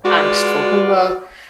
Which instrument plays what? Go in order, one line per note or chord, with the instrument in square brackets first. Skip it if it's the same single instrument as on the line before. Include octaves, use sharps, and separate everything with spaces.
[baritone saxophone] G#3 [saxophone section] F4 B4 D5 [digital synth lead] F#4